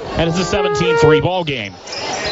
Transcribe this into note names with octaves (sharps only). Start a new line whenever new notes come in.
G2 F3 G#3 G4
G#4
A#4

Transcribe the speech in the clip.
and it's a 17-3 ball game.